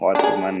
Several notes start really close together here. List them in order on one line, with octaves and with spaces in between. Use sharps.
D4 A#4 G#4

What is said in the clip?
Ort, wo man